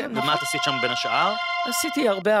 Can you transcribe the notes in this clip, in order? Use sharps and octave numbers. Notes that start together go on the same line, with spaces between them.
F5 C6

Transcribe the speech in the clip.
כן, ומה נכון. את עשית שם בין השאר? עשיתי הרבה